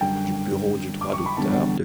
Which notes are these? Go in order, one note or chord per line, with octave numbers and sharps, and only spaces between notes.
F#2 D3 G3 G5
D6
C#6
B5
E2 D3 G3 A5
F#5